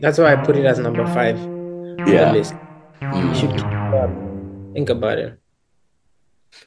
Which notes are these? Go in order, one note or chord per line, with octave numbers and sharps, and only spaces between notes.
C3
C#3
D#3
F3
D#3
F3
F3
D#3
C#3
C3
G#2
G#2
G#2
G2
F2
G2
G#2
G2
F2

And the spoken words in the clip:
That's why I put it as number five. Yeah. Mm. You should mm. keep up. Think about it.